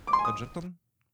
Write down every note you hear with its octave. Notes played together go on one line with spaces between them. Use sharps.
D6
C6
G#5
D#6